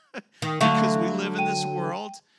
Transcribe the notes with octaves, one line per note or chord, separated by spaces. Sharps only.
D#3
D3 F#3 A3 E5 F5 C#6
G5 D#7